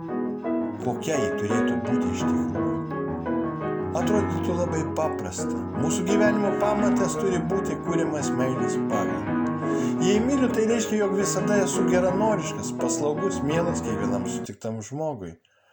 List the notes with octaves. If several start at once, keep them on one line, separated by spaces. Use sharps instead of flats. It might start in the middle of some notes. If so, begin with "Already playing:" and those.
Already playing: E3
G#3 B3 D#4 F#4
G#3
B3 E4 A#4 E5
G#2
F#3 A#3
G#3
C#4 G#4 C#5 E5
G#3
B3 F#4 A#4 C#5
A#2
G#3 B3
F#2
C#3 E3 B3 D#4
D#2
D#3 A#3 E4 B4
D#3
F#3 C#4 G#4
E2
B2 A#3 E4 B4
D#3
G#3 D#4 F#4
F#2
E3 B3
F#2
E3 A#3
F#2
C#3 E3
G#3
C#4 F#4
F#2
E3 B3 D#4 A#4
F#2
E3 G#3 B3
G#3
B3 E4 A#4
C#3
G#3 D#4 F#4
C#2
B2 G#3 B3
D#3
A#3 D#4 A#4
D#2
D#3 G#3 C#4 F#4
D#3
F#3 C#4 E4 G#4
G#2
E3 B3 F#4
D#3
G#3 D#4 F#4
B2
F#3 A#3 C#4
G#2
E3 B3 D#4
D#3
A#3 C#4 E4 G#4
B2
G#3 B3 F#4
E2
B2 A#3 C#4
G#3
D#4 A#4 C#5
G#3
C#4 G#4
D#3
G#3 B3
C#3
F#3 B3 E4 A#4
E2
C#3 E3
D#3
G#3 D#4
B2
A#3 E4 B4 D#5
A#2
F#3 C#4
E2
C#3 E3 A#3
E2
D#3 A#3
B2
F#3 A#3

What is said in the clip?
Kokia ji turėtų būti iš tikrųjų? Atrodytų labai paprasta. Mūsų gyvenimo pamatas turi būti kūriamas meilės pagrindu. Jei myliu, tai reiškia, jog visada esu geranoriškas, paslaugus, mielas kiekvienam sutiktam žmogui.